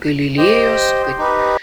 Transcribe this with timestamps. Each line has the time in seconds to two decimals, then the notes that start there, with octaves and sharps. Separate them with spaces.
0.38 G4 C5 D#5 G5
1.19 D#4 G4 B4